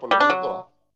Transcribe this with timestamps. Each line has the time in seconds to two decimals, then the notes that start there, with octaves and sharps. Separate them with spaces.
0.11 G3
0.20 D4
0.30 F#3